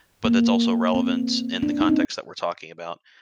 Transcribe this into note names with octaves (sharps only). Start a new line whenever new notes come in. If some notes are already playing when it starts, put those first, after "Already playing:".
A#3
C4
D4
D#4
C4